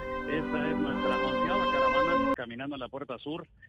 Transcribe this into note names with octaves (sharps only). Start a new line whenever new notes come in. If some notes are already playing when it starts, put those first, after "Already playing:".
Already playing: G3 B3 D4 C5
B4
C5
C5
A#3 C#4